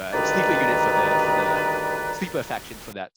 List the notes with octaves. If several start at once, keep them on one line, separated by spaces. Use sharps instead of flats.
D2 G2 D#3 B4 D5 A#5